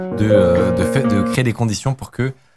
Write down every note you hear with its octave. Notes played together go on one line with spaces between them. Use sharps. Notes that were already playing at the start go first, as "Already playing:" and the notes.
Already playing: F#3
A#2
C5
A#2 C#5
A#2
A#2
A#3